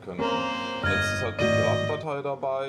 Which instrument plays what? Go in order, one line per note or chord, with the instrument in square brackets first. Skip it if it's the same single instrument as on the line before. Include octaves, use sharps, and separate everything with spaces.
[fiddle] A#3 C5 [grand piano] C4 C#4 A#4
[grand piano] G1 [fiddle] D#5 [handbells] F6 G#6
[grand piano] G#1 A2 D#7 [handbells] F#4 D5 [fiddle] D#5